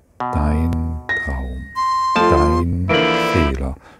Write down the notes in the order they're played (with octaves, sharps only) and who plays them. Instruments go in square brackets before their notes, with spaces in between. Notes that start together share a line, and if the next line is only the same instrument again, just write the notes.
[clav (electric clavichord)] B2
[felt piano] A#6
[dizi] C6
[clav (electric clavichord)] F2 F3 A5 [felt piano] A3 F4
[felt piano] F4
[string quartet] D3 F3 D4 [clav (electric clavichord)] E3 A#3 [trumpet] E4 [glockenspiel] D7 F#7